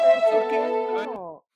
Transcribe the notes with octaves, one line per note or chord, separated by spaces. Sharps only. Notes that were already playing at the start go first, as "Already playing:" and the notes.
Already playing: E5
B3 A4